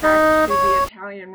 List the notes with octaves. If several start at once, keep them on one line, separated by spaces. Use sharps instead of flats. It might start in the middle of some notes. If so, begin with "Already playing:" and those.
D#4
C#5